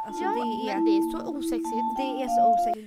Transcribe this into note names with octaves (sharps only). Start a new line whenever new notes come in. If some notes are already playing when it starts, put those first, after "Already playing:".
Already playing: A5
D4 F4
A#3
E4
A#3
E4
A#3 A5
D4 F4 G5
A#3 F5
F4 F5